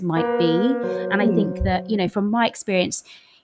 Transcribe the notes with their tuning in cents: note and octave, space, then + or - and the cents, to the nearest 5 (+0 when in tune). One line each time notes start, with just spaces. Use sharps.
A#3 +30 B4 +0
F#3 +0 F#4 -20 C5 +0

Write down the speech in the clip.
might be. And mm. I hmm. think that, you know, from my experience,